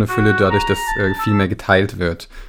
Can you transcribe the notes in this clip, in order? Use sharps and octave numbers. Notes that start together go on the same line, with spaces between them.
F#4
A#5
A5
E6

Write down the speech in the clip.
eine Fülle dadurch, dass äh, viel mehr geteilt wird.